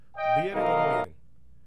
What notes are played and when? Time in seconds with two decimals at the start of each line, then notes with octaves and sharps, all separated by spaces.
0.17 D#5 G5
0.53 B1 E3 D#4 A#4 D#5 F5